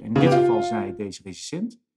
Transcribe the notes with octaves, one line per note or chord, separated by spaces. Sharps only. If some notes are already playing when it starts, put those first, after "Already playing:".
C#3
B3
G4
F4